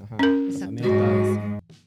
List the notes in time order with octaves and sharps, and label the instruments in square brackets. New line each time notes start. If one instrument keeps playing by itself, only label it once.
[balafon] C#4 A#4
[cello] G#2 G#3 [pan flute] F#4